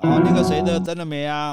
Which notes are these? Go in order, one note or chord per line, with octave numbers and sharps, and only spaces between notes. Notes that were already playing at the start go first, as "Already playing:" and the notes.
E3
B2
F3
F#2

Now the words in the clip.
哦，那个谁的登了没啊？